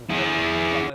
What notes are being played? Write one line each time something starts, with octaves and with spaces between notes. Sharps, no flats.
E4 G#4